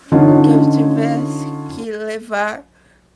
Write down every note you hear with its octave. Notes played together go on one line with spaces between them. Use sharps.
D3 C#4 D#4 F4